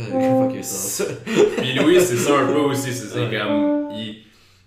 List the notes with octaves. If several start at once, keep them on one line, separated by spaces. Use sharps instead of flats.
C4
C#4
D4